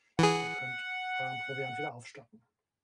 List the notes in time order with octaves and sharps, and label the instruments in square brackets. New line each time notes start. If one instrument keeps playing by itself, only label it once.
[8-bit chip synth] E3 G#4 [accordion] F#5